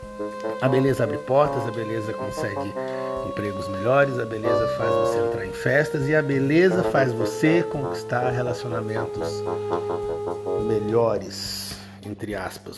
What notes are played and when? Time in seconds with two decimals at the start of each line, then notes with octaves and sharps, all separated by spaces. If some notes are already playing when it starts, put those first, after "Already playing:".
Already playing: C5
0.19 G#2
0.43 A2
0.64 C3
0.69 C#3
1.06 D3
1.43 C#3 C5
2.19 C3
2.37 D#3
2.56 C#3
2.75 C3
2.94 C#5
4.44 B2 D5
4.81 A#2 C#5
5.20 A#4
6.70 A2 A4
6.77 A#2
6.84 A2
6.95 G#2
7.20 G#2
7.45 A2
7.82 F2
8.20 F#2 G#4
8.45 E2
8.58 G#4
8.70 E2
8.96 F2
9.20 E2
9.46 F2
9.70 F2
9.89 F2
10.08 E2
10.26 F2
10.45 F#2 G#4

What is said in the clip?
a beleza abre portas, a beleza consegue empregos melhores, a beleza faz você entrar em festas e a beleza faz você conquistar relacionamentos melhores, entre aspas.